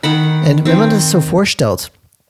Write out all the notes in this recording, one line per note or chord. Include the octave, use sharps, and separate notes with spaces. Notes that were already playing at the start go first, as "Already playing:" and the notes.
D#3 F#5 B5
D#3 C4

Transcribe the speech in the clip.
Und wenn man das so vorstellt,